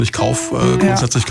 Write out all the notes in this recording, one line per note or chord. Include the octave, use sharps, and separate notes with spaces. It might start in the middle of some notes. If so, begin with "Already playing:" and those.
E4
F#3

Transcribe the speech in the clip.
Ich kaufe äh, grundsätzlich ja.